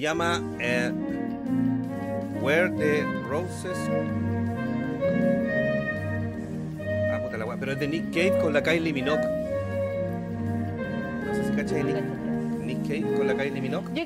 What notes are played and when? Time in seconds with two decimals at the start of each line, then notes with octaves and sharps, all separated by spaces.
0.11 G2 D#3 A#3 G4
0.55 A#2 F3 G#3 D#4
1.00 A#2 G3 A#3 C#4
1.44 A#2 F3 A#3 C4
1.88 G#2 G3 A#3 C#4
2.33 G#2 F3 G#3 D#4
2.77 F2 C3 G3 C5
3.22 G2 D#3 A#3
3.67 G#2 D#3 A#3 C#5
4.11 G2 F3 A#3
4.55 C3 D#3 A#3 C5
5.00 F2 C#3 G3 A#3 C#5
5.45 D#2 C#3 G#3 D#5
5.89 G2 D#3 A#3
6.34 D#2 D#3 G3
6.78 G2 G3 A#3 D#5
7.23 G#2 F3 G#3
7.67 D#2 C#3 G#3 D#5
8.12 G2 G3 A#3 C#5
8.57 F2 C3 D#3
9.01 D#2 C#3 F3 D#5
9.45 G2 G3 A#3 C#5
9.90 G#2 F3 A#3
10.34 G2 D#3 G3 A#3
10.78 D#2 C#3 G3 A#3 C5
11.23 D#2 C#3 F3 G#3 G#4
11.68 C3 D#3 G3 A#3 G4
12.12 D#2 D#3 A#3
12.57 D#2 D#3 G#3
13.01 C3 G3 A#3 G#4
13.45 C3 F3 A#3